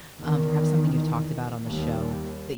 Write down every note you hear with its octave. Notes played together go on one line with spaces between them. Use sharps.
E2 D#3
D#2 G3